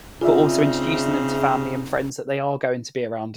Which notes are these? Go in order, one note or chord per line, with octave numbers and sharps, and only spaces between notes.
C#3 C4 D#4 F4 G#4 D5 E5